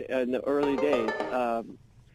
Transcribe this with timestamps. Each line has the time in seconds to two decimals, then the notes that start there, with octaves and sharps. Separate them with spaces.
0.63 A#4
0.78 C5
0.93 D#5
1.08 A4
1.20 D#3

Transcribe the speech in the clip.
in the early days. Um,